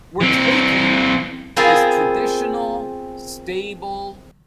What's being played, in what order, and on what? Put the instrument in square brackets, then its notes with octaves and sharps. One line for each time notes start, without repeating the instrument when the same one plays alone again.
[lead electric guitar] E3 C4
[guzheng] B3 C4 F4 G#4 A#4 G#5